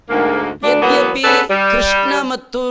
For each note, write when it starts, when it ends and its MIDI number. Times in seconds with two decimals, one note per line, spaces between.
0.10 0.50 38
0.10 0.50 44
0.10 0.50 58
0.62 0.80 38
0.62 0.80 62
0.82 1.11 40
0.82 1.11 54
0.82 1.11 58
0.82 1.11 59
1.24 1.41 59
1.24 1.41 61
1.24 1.41 62
1.24 1.41 68
1.24 1.41 69
1.24 1.41 71
1.50 2.20 55